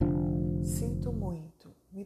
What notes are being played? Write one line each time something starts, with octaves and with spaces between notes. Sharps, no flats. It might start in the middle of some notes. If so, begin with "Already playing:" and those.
F1 D3 F3 D4